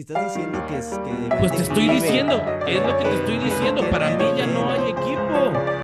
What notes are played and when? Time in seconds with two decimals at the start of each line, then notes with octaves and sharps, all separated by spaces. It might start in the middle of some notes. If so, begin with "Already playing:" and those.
0.15 G3 F5
0.35 D#3
0.53 D#2
0.74 A#3
0.92 G3
1.11 B2
1.31 F#3 E5
1.50 C#3
1.70 E2
1.89 G3 E5
2.07 D3 D#5
2.28 F#2 E5
2.46 F#3 D#5
2.61 D5
2.66 D3
2.75 C#5
2.84 F#2
2.90 C#5
3.04 D#3 B4
3.24 C3
3.42 C#2
3.51 B4
3.61 A3 C5
3.81 F#3 D5
3.94 D5
4.01 A#2 D#5
4.19 F3 C#5
4.40 C3
4.59 D2
4.69 C#5
4.77 F3 C5
4.96 C#3 C5
5.16 C#2 C5
5.35 F3 C#5
5.54 C#3 D5
5.67 D5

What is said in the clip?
estás diciendo que, es, que va Pues en te estoy diciendo, que- es lo que, que- te estoy no diciendo. para mí ya no hay equipo.